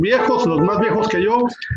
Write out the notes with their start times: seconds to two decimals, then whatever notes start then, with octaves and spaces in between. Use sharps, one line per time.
0.18 A4
0.39 B3
0.58 A4
0.79 A4
0.99 A4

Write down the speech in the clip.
viejos, los más viejos que yo,